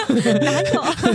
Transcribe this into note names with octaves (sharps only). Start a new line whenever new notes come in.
C3 D5